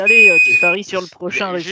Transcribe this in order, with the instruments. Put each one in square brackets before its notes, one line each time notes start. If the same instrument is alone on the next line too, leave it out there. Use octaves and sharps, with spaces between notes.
[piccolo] D#7